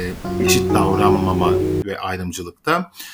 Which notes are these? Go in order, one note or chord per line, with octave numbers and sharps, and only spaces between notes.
F#2 F4
F#3
F#4
F#2
D#3 G#4
F#2
F#4
F#3
F#3
F#2
F#3
D#3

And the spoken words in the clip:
eşit davranmama ve ayrımcılıkta?